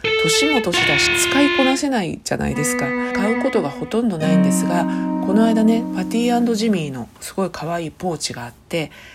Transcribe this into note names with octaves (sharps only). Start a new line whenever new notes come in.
A4
F4 F#5
B3
F#3 C4 D#4 D#5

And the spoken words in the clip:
年も年だし使いこなせないじゃないですか。買うことがほとんどないんですがこの間ねパティジミーのすごい可愛いポーチがあって